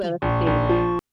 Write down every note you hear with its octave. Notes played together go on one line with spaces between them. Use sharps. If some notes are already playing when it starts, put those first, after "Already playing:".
A#1 C#6
A#1
F3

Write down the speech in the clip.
אני לא מחוברת לקהילה.